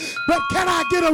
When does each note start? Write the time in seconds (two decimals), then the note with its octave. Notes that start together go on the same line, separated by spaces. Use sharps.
0.01 D#7
0.16 F6
0.36 C#6
0.67 C#6
0.80 D#7